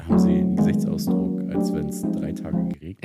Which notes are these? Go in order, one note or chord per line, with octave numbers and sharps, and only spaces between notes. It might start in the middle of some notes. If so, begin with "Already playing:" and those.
F#3 A3 C4 E4
D#3 G#3 B3
F#3 A#3 C#4
F#3 A3 D4 G4
F3 G#3 C4 D#4
F3 G#3 C4